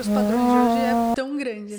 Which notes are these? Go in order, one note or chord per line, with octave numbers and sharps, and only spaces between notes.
G#3
B3
A#3